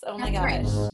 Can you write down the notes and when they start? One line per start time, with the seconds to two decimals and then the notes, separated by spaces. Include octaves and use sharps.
0.25 G1
0.63 G#2